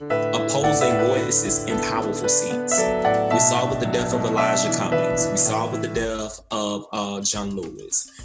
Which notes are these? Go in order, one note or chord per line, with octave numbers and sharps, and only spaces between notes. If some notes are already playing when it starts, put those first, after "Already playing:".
Already playing: D3
A2 B4 E5
E4
A3 D5 F#5
B4 E5
A2
B4
D3 B4
E4
B3 A4
D3
D4 B4
B3
E5
F#3 A4 D5
A2 D5 F#5
B2 E5 A5
D4
F#3
B2
D4 E5 A5
E3
D4 B4 E5
E3
A2
E4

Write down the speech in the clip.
opposing voices in powerful seats. We saw with the death of Elijah Cummings. We saw with the death of uh, John Lewis.